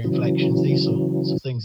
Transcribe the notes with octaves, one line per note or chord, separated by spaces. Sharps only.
C#3 E3 F#3